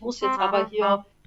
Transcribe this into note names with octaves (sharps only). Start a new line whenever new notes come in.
C4
G3
A3
G3